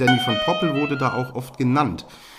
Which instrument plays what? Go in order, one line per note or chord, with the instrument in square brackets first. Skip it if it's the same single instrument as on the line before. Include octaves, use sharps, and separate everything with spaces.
[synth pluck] F#5 [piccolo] G7
[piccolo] D#5
E5
F6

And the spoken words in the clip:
Danny van Poppel wurde da auch oft genannt.